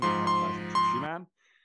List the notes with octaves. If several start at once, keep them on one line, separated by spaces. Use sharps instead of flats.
G#2 F3 C6
C6
C6